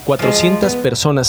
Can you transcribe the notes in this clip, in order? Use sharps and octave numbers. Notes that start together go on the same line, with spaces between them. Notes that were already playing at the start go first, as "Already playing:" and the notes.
F3 G#3
B3